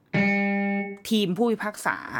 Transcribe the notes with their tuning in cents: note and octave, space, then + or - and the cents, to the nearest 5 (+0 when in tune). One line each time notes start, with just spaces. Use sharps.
G3 +30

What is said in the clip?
ทีมผู้พิพากษา